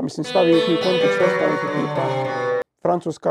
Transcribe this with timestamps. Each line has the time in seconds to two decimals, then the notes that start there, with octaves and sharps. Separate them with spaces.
0.24 B3
0.52 A3
0.81 B3
1.00 G3
1.20 F#3
1.39 F#3
1.67 D3
1.95 C3
2.25 B2